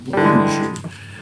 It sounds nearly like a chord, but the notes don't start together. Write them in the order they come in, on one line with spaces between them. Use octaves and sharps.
G3 D3 E3 G#3